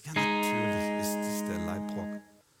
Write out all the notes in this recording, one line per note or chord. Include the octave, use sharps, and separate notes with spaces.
G#3 D#4